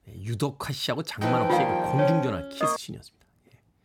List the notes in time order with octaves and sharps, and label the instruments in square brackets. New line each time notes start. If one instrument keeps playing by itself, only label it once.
[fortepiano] E3 D#4 [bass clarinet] F3 [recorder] G5
[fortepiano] D#3 G3 A#3 [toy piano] F4 F5
[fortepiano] C#4 [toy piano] C#5
[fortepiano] A#3 [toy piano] D#5 C#6 [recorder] D#6